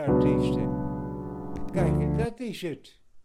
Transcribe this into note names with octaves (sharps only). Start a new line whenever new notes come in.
C#2 B2 F#3 B3 D4
D2 D3 F3